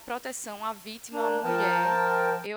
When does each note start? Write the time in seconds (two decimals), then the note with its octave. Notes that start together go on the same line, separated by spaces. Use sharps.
1.13 A#3 D4
1.44 F3 A#4 G5 A5